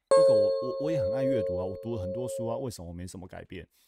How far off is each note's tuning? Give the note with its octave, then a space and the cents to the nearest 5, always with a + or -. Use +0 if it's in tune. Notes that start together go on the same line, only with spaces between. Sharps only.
A4 +30 C#5 -45